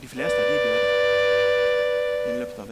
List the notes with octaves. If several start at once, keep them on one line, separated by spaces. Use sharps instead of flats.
B4 D5